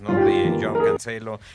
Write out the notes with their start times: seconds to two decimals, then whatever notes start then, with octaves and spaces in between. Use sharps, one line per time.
0.08 G2 F4
0.17 G4
0.25 F4
0.44 E3 A#3
0.75 A#4
0.80 G#4